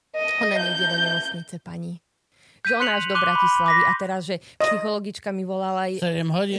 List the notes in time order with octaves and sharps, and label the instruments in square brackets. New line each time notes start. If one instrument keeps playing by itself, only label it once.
[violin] D#5
G6
[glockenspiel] G6 B6 D#7
C6 F#6 B6 C#7 F7 F#7
C6 D6 F#6 D#7 G7
B5
D6 A#6 B6
[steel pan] D#5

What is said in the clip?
ona nejde do nemocnice pani. Že ona až do Bratislavy a teraz, že psychologička mi volala aj 7 hodín.